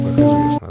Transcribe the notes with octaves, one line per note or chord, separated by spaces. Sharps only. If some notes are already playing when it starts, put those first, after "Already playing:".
Already playing: B2 A#3 C#4
D4